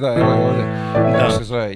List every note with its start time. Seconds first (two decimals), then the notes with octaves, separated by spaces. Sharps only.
0.16 A2 E3
0.95 A2 E3 D5
1.04 E5
1.14 C#5
1.24 A4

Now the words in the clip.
Da, evo je ovde. Kako Da. se zove?